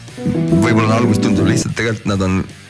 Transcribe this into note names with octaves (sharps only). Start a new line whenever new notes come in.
B3
E3
E4
A2
B3
G3
D4
E3